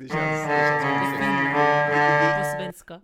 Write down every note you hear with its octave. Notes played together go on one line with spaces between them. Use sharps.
D#3
D3
C#3
C#3
D3
D3